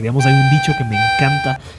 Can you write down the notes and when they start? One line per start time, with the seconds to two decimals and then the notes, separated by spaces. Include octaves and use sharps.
0.20 G5
0.94 G5